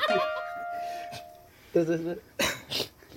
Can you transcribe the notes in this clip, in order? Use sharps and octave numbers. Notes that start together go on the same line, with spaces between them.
D#5 F5 D6